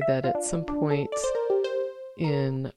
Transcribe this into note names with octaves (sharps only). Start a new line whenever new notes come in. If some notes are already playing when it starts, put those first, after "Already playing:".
E5
F4
D4
D4
A4
D5
C5
A#4
G4
C5
A#4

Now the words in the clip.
that at some point in